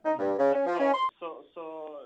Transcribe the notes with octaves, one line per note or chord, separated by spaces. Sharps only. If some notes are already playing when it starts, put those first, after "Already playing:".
D#4
G2
C#3
C#4
F3
C#4
C6